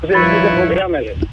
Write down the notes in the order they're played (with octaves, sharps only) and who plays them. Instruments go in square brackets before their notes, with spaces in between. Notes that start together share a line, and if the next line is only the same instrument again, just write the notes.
[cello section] D#3 G3 C#5 [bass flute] F3 [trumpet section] E4 B4 [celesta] B5 A6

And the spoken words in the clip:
Nu se respectă programele.